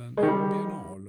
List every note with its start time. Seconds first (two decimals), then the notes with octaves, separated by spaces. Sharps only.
0.17 G#3
0.23 D#3
0.28 G3